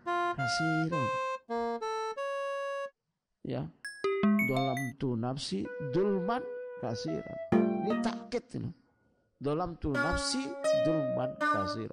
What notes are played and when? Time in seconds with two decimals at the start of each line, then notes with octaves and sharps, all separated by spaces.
0.06 F4
0.39 F5
0.92 C5
1.50 A#3
1.81 A4
2.17 C#5
3.85 G#6
4.04 G4
4.23 G#3
4.39 C#7
4.57 F5
4.77 B6
5.65 B4
7.08 E5
7.52 G3 A3 F4 G5
7.90 A#3 D#5
9.94 C#4
10.64 D#5
11.41 D4